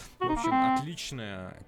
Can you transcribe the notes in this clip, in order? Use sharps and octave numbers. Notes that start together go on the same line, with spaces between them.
F#4
D#4
A#3
E4
C4